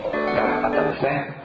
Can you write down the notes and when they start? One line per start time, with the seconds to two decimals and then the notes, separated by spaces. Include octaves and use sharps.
0.13 A3 D4 F#4 A4 D5
0.27 F#5
0.43 B3 D4 A4
0.73 D4 G#4 D5